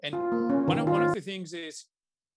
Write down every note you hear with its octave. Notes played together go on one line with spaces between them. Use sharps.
F4
A#3
C#4
D#3
F4